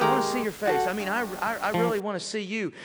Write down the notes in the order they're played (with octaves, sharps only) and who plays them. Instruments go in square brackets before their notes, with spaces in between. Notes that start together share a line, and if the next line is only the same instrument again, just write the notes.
[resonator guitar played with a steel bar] D#3 G#3 A#5 [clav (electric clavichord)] G4 A#4
[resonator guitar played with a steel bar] G3 F#4 A4 [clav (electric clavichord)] F#5
[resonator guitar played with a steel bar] G2
[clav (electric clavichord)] F3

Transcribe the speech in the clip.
I want to see your face. I mean, I, I, I really want to see you.